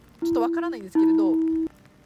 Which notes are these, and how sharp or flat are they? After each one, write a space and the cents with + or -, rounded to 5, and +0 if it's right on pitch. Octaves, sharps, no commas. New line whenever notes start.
E4 +25
E4 -35